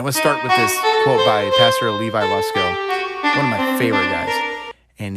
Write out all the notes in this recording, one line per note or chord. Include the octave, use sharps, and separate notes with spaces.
D#4
F#4
A4
C5
C5
A4
G4
F#4
D4
C4
D4
A#4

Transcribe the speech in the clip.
I want to start with this quote by Pastor Levi Lusko, one of my favorite guys. And